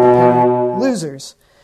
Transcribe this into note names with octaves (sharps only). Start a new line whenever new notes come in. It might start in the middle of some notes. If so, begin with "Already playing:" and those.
Already playing: B2